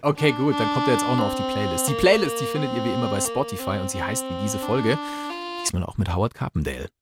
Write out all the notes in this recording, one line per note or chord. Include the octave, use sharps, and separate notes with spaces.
D4
D4
C4
A#3
C4
A#3
C4
C4
D4
F4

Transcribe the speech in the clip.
Okay, gut. Dann kommt er jetzt auch noch auf die Playlist. Die Playlist, die findet ihr wie immer bei Spotify und sie heißt wie diese Folge. Diesmal auch mit Howard Carpendale.